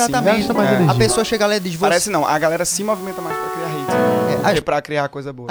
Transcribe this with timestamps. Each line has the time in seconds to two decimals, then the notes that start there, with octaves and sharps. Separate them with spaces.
0.19 G3 C4 D#4 F#5
0.39 G3 G#3 A#3 C#4 G4
0.55 B3 C#4 F4 D#5 G#5 B5
0.78 F4 G4 G#4
1.07 F4 F#4 D5 D#5
2.88 F#4
3.30 A4
3.88 G#2 B2 F#3 A3 B3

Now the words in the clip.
Exatamente. Gasta mais É. energia. A pessoa chega lá e diz, você, Parece não, a galera se movimenta mais pra criar hate, né? É, do as- que pra criar coisa boa.